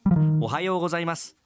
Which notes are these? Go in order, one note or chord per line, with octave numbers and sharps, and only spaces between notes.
G3
F3
D#3